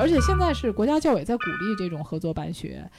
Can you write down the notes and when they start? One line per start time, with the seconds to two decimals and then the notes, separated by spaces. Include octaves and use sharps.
0.17 D2 D6 F#6
1.40 D#6 F#6 A6 D7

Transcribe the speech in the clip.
而且现在是国家教委在鼓励这种合作办学，